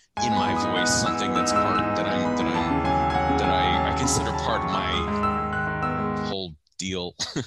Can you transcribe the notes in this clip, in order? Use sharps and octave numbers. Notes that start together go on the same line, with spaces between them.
G#2 G#5
B3
B5
E3
D#6
D#4
B3 F#6
D#4
E3 E6
B3
D#4 E6
G#2
E6
D#4
E6
E3
E3
B3
B3 B5
E3
D#2 A5
C#3
F#3 G#5
D#2
G#5
F#3 F#5
C#3
F#3 G#5
D#2
F#3 A5
D#2
C#3 B5
F#3
F#3 A5
D#2 C#6
D#2
E6
D#2
G#3 D#6
G#2
D#3 E6
G#2
D#3 F#6
D#3
B3 E6
G#3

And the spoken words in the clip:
in my voice something that's part that i'm that i'm that i i consider part of my whole deal